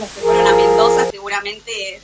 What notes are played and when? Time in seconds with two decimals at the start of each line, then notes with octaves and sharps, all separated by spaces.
0.23 F3 G#4 A#4